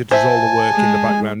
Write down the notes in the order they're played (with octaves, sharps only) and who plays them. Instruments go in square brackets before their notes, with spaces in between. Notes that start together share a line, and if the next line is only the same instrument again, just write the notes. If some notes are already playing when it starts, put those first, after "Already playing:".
[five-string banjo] C5 E5 [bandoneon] G#5 [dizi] A5
[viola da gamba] G#3